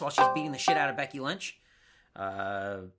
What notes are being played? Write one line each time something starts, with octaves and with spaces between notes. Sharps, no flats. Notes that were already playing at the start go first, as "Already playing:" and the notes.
G3 G4 C5
G4